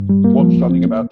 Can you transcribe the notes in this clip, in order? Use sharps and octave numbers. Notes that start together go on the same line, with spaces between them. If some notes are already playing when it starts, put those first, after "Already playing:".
Already playing: G2
G3
A#3
F3
C2
C4
A#3